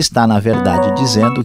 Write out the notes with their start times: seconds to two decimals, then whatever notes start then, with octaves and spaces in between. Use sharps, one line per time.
0.53 B3
0.73 C#5 A#5
1.23 C#6 E6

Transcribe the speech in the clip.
está, na verdade, dizendo